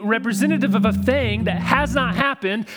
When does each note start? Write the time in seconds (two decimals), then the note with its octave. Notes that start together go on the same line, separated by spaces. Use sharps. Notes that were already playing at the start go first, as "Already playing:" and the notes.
0.12 C4
0.30 G3
0.49 C#3
0.67 G3
0.86 F2
1.03 F2
1.22 A#2
1.41 F3
1.59 A#2
1.77 C2
1.96 F3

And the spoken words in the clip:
representative of a thing that has not happened,